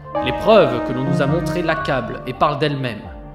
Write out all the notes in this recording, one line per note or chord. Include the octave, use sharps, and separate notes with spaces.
D#4 D5 G#5
D3 F3
C#6 F#6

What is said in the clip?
Les preuves que l'on nous a montrées l'accablent et parlent d'elles-mêmes.